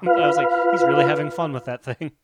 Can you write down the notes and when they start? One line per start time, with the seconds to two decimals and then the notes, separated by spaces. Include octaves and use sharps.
0.06 F4 B4 F5